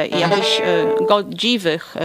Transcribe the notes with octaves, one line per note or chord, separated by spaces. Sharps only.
D3
E3
G3
A3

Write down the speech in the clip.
jakichś godziwych